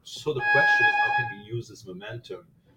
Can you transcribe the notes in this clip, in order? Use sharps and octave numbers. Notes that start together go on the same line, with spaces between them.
G#5